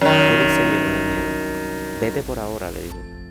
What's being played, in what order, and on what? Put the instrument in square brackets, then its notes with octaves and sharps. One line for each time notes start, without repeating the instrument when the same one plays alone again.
[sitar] F#2 D#3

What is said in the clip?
Félix se llenó de miedo. Vete por ahora, le dijo.